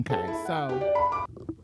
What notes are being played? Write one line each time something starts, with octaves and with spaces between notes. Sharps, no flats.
A4
E4
F#5
G4
D5
B5
D6